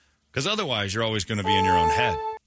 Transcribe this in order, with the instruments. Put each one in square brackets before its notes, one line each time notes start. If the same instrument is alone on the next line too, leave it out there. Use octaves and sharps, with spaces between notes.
[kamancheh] A4 A5